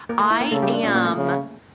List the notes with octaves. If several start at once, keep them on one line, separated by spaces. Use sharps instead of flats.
A#3 A#4
A3 A4
E4 E5
A#3 A#4
C#3 A3 A4
G3 G4
D4
A#2 C#4
A#3
A3
C#3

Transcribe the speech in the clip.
I am